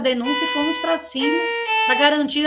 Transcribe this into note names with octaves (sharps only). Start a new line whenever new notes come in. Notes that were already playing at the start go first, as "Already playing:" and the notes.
B4
A#4
A4